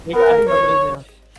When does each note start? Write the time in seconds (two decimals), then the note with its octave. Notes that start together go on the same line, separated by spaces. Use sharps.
0.16 A#4
0.49 C#5